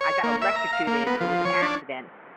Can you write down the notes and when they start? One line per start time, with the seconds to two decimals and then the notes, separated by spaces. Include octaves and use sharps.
0.01 C#5
0.24 A#3
0.42 E5
0.56 A#5
0.73 F5
0.87 A#3
1.07 B3
1.21 F3
1.45 C#5
1.62 D4